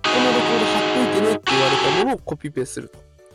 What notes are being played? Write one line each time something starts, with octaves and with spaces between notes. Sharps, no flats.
D#4 F#4 G#4
F#4 G4 A4 G#5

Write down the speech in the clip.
このレコード貼っといてねって言われたものをコピペすると。